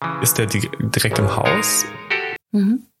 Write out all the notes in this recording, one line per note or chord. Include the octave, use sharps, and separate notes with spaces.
C#3 E3
A1 C#3
G#3 D#4 A#4 C#5 F5 A#5
F#4 G4 A4